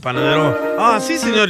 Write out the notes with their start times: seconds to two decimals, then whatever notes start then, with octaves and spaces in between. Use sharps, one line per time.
0.15 D4 D#4 F4 A#4 D#5
0.87 C4
1.22 A#3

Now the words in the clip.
panadero, ah, sí, señor,